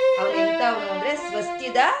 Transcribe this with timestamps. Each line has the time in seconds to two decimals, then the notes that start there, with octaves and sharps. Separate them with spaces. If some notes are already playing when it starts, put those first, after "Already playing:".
Already playing: C5
0.32 E4
0.77 D4
1.21 F4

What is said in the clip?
ಅವನೆಂತ ಅವನು ಅಂದ್ರೆ ಸ್ವಸ್ತಿದ,